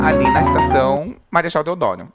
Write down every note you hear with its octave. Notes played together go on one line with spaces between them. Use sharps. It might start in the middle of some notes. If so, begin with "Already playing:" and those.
Already playing: C#2 B2 F#3
C#5
A#5
E2 C#3 F#3 G5
B5
A#5
G5
G3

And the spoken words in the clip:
ali na estação Marechal Deodoro.